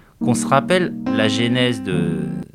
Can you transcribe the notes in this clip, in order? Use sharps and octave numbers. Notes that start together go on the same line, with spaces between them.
C3 G3 A#3 D#4
C4
D#3 F#3 A#3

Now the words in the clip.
qu'on se rappelle la genèse de,